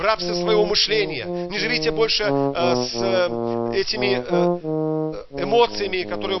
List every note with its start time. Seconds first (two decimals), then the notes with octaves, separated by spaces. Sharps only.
0.20 F3
0.88 D#3
1.22 F3
1.56 D#3
2.24 C#3
2.58 B2
2.93 A#2
3.27 A#2
3.95 B2
4.30 F3
4.63 D#3
5.33 C#3
5.66 G#2
6.01 G#2